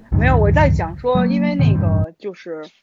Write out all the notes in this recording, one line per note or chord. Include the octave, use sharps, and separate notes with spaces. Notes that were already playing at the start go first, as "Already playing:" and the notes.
G#1 C#2 F#2 D#3
F#3 G#3 A#3
A1 G#2 C3 D#3
E1 A1 G2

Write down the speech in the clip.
没有，我在想说，因为那个就是，